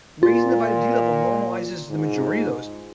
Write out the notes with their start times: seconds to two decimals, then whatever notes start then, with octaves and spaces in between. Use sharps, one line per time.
0.23 A#2 F4
1.89 G#2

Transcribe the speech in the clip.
raising the vitamin D level normalizes the majority of those